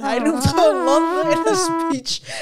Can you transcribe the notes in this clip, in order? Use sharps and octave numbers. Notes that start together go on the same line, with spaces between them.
C#4
B3
A3
B3
C#4
E4
A4
F#4
E4
F#4
E4
A4
F#4
E4